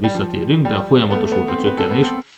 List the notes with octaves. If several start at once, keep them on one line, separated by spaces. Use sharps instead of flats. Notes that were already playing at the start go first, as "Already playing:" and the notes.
G3
F3
G3
B3
A3
A3
B3
C4
B4
A4
B3
C4